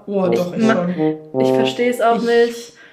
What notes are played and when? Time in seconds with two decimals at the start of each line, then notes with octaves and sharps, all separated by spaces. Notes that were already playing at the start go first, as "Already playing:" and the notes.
0.24 A#2
0.61 C3
0.97 D#3
1.34 C3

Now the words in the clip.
Oh, doch, ich, ich schon. Ich verstehe es auch ich nicht.